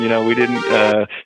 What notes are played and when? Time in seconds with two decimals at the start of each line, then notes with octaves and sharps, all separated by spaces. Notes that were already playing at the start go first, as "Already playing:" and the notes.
Already playing: A4
0.40 G4
0.55 A#4
0.70 C5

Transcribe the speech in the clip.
You know, we didn't uh,